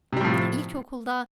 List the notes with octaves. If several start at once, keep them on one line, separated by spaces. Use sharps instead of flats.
A2 C3 F3 G3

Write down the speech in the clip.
İlkokulda